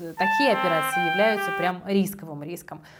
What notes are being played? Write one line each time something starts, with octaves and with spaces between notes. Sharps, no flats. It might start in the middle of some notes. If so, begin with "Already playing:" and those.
A5
C4
G5
G4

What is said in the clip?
такие операции являются прям рисковым риском.